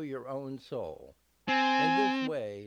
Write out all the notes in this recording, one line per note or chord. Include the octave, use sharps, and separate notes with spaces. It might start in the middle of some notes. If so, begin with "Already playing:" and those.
C4 G#5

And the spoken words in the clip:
your own soul. In this way,